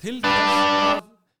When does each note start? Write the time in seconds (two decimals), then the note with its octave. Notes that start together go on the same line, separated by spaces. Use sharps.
0.24 D4 B4